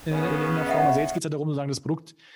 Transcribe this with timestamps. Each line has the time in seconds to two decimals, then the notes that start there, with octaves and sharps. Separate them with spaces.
0.11 C#3 B3 C#4
0.67 D#5 E5 F#5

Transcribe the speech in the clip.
äh, in irgendeiner Form. Also jetzt geht es ja darum, sozusagen das Produkt